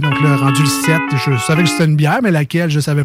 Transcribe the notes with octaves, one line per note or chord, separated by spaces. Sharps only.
B4
C#4 A4 C#5
A4 C#5
G#4 B4
F#4 A4
F#4 A4
D4 F4 G#4